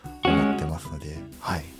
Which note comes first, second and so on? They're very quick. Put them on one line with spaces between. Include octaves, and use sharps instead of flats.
F#4 C#4 G#3